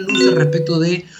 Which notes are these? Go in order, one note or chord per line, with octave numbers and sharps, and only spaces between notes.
C4
F#4
B4